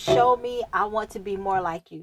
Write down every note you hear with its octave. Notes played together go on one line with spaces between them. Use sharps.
E3 F#3 E4 G4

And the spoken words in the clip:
Show me I want to be more like you.